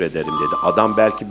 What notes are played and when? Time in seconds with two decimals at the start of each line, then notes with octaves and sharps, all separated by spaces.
0.24 A5
0.28 D6
0.33 D#6
0.37 C6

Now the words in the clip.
ederim dedi. Adam belki